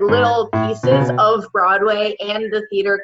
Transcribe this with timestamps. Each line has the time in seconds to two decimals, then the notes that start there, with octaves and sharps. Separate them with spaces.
0.09 G#2
0.53 A2
0.83 B2
0.91 C#3
1.00 B2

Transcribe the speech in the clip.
little pieces of Broadway and the theater